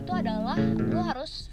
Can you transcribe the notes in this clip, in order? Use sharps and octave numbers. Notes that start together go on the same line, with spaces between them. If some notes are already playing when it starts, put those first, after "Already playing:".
Already playing: A2 C#3
F#3 A3 C#4
A2 C#3 E3 A3 E4
G#2 B2
A2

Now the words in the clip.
itu adalah lo harus